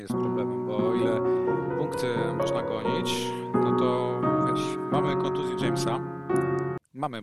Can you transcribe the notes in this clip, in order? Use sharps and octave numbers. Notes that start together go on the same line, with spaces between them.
B2 F#3
B2 F#3
C#4
F#4
C#3 F3 A#4
B4
B4
C#3 F3 A#4
C#5
B4
B2 F#3 A#4
B2 F#3 G#4
C#3 F#3 D#4
C#3 F#3
C#3 F3
C#3 F3 F#4